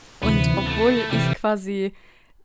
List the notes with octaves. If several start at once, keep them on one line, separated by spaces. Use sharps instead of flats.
D2 C3 E3 B3
A3
C3 E3 G3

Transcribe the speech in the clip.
Und obwohl ich quasi,